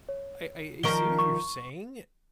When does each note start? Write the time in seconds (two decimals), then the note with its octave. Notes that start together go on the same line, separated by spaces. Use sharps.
0.09 C#5
0.83 D#3 F3 A#4 C#6 D7 G7
1.19 C#6